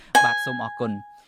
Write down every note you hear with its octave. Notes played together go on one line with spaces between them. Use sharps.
G#5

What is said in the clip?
បាទសូមអរគុណ